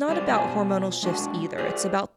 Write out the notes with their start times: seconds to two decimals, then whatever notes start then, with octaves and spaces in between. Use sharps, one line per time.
0.08 G3 G#3 C#4 C5 D5
0.32 B2 F4 C5 G#5 A5
1.03 G#3 D4 F#4
1.58 F4 G4 G#4 C5 D5